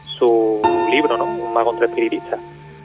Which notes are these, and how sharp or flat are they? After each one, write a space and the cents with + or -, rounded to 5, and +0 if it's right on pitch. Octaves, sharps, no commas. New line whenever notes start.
F4 +0 A5 +35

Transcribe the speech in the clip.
su libro, ¿no? Un mago entre espiritistas.